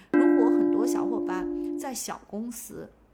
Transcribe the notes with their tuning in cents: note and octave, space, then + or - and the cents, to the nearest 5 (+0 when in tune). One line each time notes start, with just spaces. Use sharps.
D4 +0 F4 +0